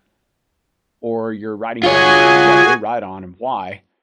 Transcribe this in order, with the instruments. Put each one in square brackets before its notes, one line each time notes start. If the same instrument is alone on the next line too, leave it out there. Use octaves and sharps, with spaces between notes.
[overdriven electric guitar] F4 C#5 [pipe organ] F#4 G#4 G#5